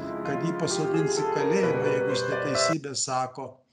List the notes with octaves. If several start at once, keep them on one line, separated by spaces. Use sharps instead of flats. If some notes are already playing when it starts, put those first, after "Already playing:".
Already playing: F2 C#3 F3 G#3 E4
F4
G4
G#4
A4
A#4
A#4
B2 G3 A#3 B4
B4
C5
D5
E5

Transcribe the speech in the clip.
kad jį pasodins į kalėjimą, jeigu jis neteisybę sako,